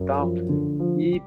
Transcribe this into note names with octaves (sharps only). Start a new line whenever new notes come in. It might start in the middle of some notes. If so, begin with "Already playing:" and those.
Already playing: F#2
F3
D3
F3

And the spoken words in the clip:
tal, e